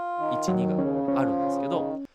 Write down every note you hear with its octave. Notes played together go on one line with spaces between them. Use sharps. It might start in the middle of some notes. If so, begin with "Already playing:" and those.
Already playing: F4
D#3
D#2 F#3
C#3 C#4
F3 C#4
C#3
D#3